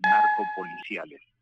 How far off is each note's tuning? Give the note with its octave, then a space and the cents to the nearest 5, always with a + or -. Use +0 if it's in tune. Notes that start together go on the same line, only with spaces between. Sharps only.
G#5 +30